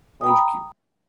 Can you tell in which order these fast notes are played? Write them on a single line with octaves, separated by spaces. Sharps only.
D#6 G5 B5 A#5